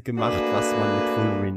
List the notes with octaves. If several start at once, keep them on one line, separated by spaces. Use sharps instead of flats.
A3 A#3 D4 F#4 G#4 B4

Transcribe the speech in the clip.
gemacht, was man mit Wolverine